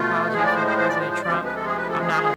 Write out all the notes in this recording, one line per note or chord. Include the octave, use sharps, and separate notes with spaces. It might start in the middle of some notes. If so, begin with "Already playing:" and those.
Already playing: B2 A3 F4
A2 F3 G#3 G#4
D5
C5
C5
C5
D5
C5
C5
D2 C3 F3 G#3 D5
C5
B4
A4
G#4
B4
A4
G#4
F3 G#3